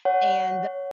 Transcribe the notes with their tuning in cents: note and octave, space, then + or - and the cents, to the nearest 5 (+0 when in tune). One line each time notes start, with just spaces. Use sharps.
C#5 +10 F#5 +0